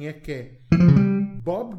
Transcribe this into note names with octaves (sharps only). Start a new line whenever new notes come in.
E3
F3
C#3
G3